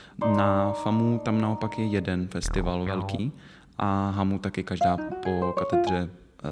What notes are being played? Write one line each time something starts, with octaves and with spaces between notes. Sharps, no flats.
D#4 D5 A5 C6
D#1
G2
F5
D#4
F#4
G#4
C5
C#5
F4
G#5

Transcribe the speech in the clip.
Na FAMu tam naopak je jeden festival velký a HAMu taky každá po katedře